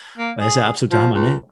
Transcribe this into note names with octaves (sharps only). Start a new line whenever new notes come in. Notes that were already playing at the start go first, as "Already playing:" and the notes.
A#3
G#4
F3
C#2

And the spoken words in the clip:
Das ist ja absoluter Hammer, ne?